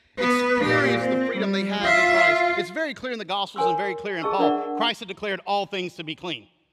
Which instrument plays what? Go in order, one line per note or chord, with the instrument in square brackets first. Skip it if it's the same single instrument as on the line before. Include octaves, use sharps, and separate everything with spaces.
[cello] B3 B4
A#2 G4
C4
G3
F4 E5
F4
[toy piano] A#4 C#5 G#5 C6 E6
G#4 D#5 A5 C#6 E6
D4 A#4 D5 E5 F#5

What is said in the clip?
experience the freedom they have in Christ. It's very clear in the Gospels and very clear in Paul. Christ had declared all things to be clean.